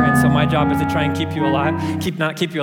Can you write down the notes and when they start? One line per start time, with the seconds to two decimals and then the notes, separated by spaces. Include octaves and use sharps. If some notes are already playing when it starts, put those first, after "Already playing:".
Already playing: D#2 C#3 E3 G#3 B3
0.54 F#2 D#3 F#3 C#4
1.35 F#2 D#3 F#3 D#4
1.57 E4
1.77 D#4